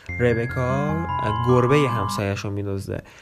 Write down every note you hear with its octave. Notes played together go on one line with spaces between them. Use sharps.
F2 C7
C3 G#6
F2 F6
G3 C6
F2 G#5
C3 B5
F2 C6
B3 D6
B2 D6
G3 C6